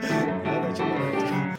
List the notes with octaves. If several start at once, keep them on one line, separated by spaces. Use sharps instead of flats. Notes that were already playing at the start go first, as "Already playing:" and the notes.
Already playing: A3
E3 G3 D4 F#4
F#2
E3 G3 D4 F#4
F#2
E3 G3 D4 F#4
C#3
G3 D4 G4
C#3 F#3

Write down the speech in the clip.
Я начал орать.